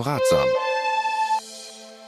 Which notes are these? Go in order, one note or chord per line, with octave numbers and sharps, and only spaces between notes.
C5
A5